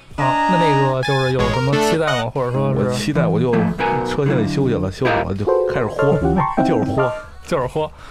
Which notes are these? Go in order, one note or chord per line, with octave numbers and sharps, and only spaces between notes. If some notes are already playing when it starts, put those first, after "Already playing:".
D4 D#5 G#5 A#5
G#5 A6
A1 G#3 C#5
A#4
A3 D4 A4
D#5 F#5 F#6
G#2
E3
F3 A3 A#3
B1 B2 B3 A#4 G#5
D3 F#3 E4
E4 F4 G4 A#4 D#5 F5
F4 F#4 G#4 A4 B4 C5
A4 C#5 D#5 A5 C6 F6
D2 E3 C#4 F4 G4 F#5
G5 A5 A#5 C6 C#6
C4 D#4 E4 E5 F#5 G5
D#5 A5 C6 D6 F6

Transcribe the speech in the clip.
啊？那那个就是有什么期待吗？或者说是我期待我就车现在修去了，修好了就开始豁，就是豁。就是豁？